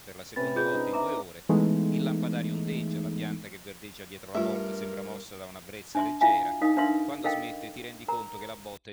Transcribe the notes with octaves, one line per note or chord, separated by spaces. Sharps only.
C3 C#4 B4 A6
F4 G#4 G6
D4 D#4
E5 A#5 D6
E3 G#3 A3 B3 D#4
G2 A3 F4 A#4 E5
D4 E5 C6
E4 F4 E5 F5 G#5
D#4 A#4 D#5 F5 D#6
D4 A#4 B4 E5 F5 C6
A4 A#4 D#5 F5 G5
A#4 A#5